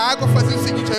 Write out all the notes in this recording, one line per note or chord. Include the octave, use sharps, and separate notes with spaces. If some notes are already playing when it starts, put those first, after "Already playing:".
Already playing: E3 A#3 C#4 E4
G#2 B2
G#2 B2